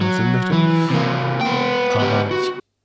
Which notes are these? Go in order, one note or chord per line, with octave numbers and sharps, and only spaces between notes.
F#3
E3
C3 A#3
B3 G5
B3 G4
F#4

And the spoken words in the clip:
man es nennen möchte. Aber ich